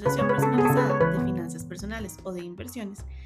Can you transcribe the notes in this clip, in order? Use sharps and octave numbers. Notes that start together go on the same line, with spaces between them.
C#3 B4
G#3 C#5
B4
C#3 A4
B3 G#4
A4
C#3
B4
G#3 C#5
E3 B4
B3